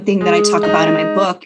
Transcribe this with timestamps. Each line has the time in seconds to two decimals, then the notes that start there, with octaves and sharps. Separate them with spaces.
0.21 G#3
0.63 D#4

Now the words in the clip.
thing that I talk about in my book